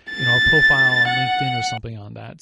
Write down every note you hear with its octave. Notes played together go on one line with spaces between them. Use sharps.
A6
F#5